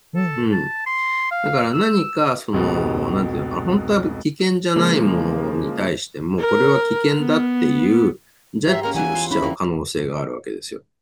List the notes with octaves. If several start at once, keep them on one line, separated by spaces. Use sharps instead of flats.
A4
A5
C6
F5
E6
F1 C#2 G#2 B2
C#3 F3 G#3 A#3
A#4
B3
G#2 G4 E5 A#5 C6
A#3 C#4 A#4
E2 E3 E4 B4 F#5 G#5
F4 C6
C#4 E4 F#4 B5
F2 A#3 A#4